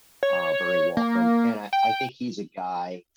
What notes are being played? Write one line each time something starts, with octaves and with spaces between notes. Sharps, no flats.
C#5
A#3
G5